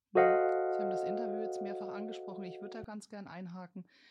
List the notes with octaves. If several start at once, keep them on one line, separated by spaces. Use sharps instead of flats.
F#4 A4 C5 D#5 F5 F#5